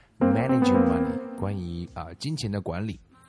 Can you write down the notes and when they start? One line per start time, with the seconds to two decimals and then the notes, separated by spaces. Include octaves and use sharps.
0.21 A#3 C4
0.49 C4
0.62 B3
0.74 A#3 C4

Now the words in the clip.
managing money，关于啊金钱的管理。